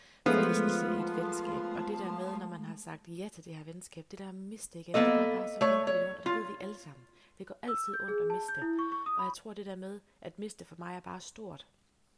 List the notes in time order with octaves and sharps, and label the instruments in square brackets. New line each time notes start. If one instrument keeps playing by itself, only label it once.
[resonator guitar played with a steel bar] F3 [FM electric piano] G#3 A3 [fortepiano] B3 [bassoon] F4
[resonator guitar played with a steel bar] A#3 B3 A4 D#5
A3 C#5
C#5
F4
[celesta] E6
G6
G#4
A5
G6
E4
C#6
C#6
D#6
B5